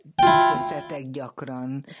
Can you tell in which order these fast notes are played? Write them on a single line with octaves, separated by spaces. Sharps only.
G5 F4 E4